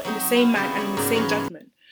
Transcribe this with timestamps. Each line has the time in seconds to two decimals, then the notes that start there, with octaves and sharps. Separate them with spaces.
0.05 F#3 C4 D#4
0.37 E4 F4
0.55 C#3 F#3 G3 B3 C4
0.76 C#5 D5 E5
0.97 G#2 C#3 F#3 A#3 D5
1.14 E3 B3 A#4 C#5 F#5 C6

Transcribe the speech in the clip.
in the same mind and in the same judgment.